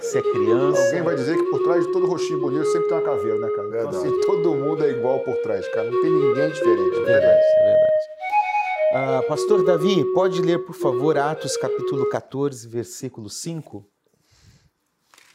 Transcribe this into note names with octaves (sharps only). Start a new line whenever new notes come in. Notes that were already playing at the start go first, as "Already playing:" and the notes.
A#4
G#4
G#4
F#4
F4
F#4
C#5
A#4
G#4
A#4
F4
F#4
G#4
F#4
F4
F#4
F#4
F#4
F#4
F4
F#4
G#4
F#4
F#4
G#4
A#4
C5
A#4
F#4
F#4
G#4
C5
C5
F4
F#4
A#4
C#5
D#5
F#5
G#5
F#5
G#5
F#5
D#5
F5
A#4
A#4
F#4
F#4
G#4
F#4
F4
F#4
G#4
G#4
A#4
C5
A#4
G#4
F#4
G#4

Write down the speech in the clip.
se é criança. Alguém vai dizer que por trás de todo rostinho bonito sempre tem uma caveira, né, cara? Verdade. Então, assim, todo mundo é igual por trás, cara. Não tem ninguém diferente. É verdade, é, é verdade. Uh, Pastor Davi, pode ler, por favor, Atos capítulo 14, versículo 5?